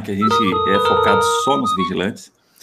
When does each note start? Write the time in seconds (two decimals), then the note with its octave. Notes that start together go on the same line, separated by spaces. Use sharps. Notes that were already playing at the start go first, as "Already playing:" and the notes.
0.22 E6
0.30 A#4 D#6
0.45 D6
0.52 A4 D#6
0.75 B4
0.85 A#4
0.97 A4
1.08 A#4
1.64 D#6
1.78 C#6